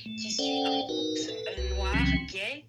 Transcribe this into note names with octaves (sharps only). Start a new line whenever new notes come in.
A3
C#4 A4 C5 D5 F#5 G5
D#4 F#4 A#4 B4
A4 B4
C2 F#4 B4
C2 C#3 E3 F#3 C4 C#4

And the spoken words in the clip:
qui suit un couple euh, noir, gay,